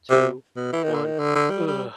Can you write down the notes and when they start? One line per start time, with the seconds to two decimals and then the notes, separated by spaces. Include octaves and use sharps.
0.10 C3
0.56 B2
0.72 E3
0.83 D#3
0.94 D3
1.05 D#3
1.19 D3
1.35 D3
1.50 G3
1.67 G3